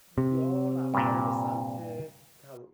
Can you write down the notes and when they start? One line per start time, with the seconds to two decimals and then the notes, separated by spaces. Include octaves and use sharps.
0.18 C3
0.94 G2 A#2